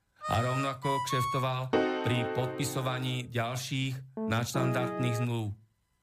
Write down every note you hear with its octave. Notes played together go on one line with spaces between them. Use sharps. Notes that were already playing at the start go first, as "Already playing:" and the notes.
D#5
B5
C#6
C4 D#4 F#4 A4
A3
F#3 E4 G#4 D#5